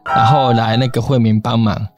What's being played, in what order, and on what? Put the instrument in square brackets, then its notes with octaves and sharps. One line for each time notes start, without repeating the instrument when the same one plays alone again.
[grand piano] G5 A#5 E6 F6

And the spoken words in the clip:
然后来那个惠民帮忙，